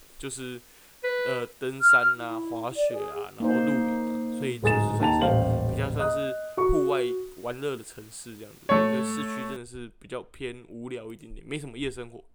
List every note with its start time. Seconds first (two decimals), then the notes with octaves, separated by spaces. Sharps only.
1.04 B4
1.81 F6
2.16 E4
2.76 D5
2.92 G#4
3.40 A#3 D#4 C5
4.62 D1 G#2 G#4 A6 E7
5.00 D#2 D#4 A5 F7
5.22 D#1 A1 C5 F5 F#7
5.99 D#5 D#6 F#6
6.57 F#4 C#6
8.69 A3 C#5